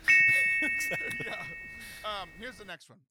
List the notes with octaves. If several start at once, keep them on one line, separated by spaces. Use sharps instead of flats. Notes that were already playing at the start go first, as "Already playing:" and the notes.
A#6 C#7 E7